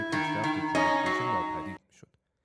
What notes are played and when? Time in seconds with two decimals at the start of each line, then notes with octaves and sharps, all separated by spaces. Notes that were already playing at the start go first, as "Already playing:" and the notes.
Already playing: E4
0.12 D#3
0.43 D#3
0.75 C#4 D#4
1.06 F#3